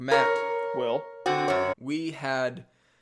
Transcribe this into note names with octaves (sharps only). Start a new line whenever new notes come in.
A#4 C#5
D3 C4 F#4
F#2 C#5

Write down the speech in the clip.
Matt, Will, we had